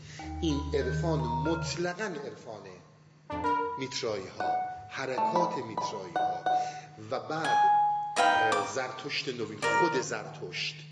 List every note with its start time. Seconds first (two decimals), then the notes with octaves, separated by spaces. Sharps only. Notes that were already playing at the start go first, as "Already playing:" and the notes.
0.19 D#2
0.50 B5
0.81 D#3
1.20 A#5
1.45 C#3
3.30 F2 D4
3.44 A#4 B5
4.40 F#5
5.18 A3
5.36 B5
5.77 B5
6.16 F#5
6.46 F#5
7.44 G#5
8.16 D#4 B4 F5 G5
8.52 D6
9.62 A#4 D5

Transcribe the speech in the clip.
این عرفان مطلقا عرفان میترایی ها حرکات میترایی ها و بعد زرتشت نوین خود زرتشت.